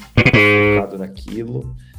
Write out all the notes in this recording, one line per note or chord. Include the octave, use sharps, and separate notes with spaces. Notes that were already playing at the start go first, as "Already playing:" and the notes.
G2
B2
G#2